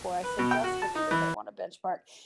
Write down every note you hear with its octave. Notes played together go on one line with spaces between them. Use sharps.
B4
B2
G5
F#4
A5
D#4
E3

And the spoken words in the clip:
Or I suggest a leader they want to benchmark.